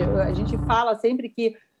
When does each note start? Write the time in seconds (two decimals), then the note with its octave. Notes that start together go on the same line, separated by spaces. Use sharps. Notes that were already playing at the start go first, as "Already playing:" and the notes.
0.01 B1 F#2 D3